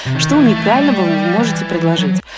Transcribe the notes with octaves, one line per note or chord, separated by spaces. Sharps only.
C3
D#3
E3
A3
G3
E3
F#3